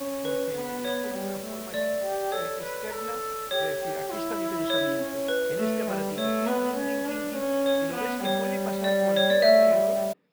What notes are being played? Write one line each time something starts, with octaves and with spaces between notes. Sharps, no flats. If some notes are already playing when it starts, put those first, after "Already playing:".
Already playing: C#4
B4
B3
C#5
G3
A3
A3 D5
G4
A4 C#5
B4
A4
G4 C#5
G4
E4
C#5
C#4
B4
A3
G3
A3 C#5
B3 B4
C#4
D4
C#4
C#5
B3
G3 C#5
D5
C#5
D5
A3 E5
G3